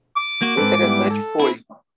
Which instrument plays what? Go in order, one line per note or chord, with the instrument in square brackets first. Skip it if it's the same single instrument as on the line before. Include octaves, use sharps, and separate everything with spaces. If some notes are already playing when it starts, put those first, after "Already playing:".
[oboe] D6
[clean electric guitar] A#3 F#4
[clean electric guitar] F2 G#2 [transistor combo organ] C4 A4 B4
[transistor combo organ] G3 B3 E4
A4
[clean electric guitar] C4 E4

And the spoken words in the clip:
o interessante foi